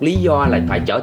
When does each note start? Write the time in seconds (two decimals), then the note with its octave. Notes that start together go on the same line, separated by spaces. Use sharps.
0.15 F#2
0.44 E2 F3 B3
0.70 E1 A#1 E2 B2